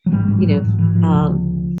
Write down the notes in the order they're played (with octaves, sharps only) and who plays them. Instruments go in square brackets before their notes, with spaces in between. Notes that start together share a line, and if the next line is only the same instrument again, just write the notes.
[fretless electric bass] F#3
A1 G#2 G3
G3
G3
F#3
A1 G#2
E3
F3
D2 C#3